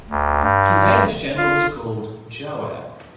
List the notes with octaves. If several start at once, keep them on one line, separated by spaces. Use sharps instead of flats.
D2
G2
F4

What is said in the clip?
King David's general was called Joab.